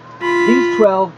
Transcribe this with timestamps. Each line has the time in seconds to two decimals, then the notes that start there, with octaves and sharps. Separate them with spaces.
0.21 F4 B5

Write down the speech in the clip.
"These twelve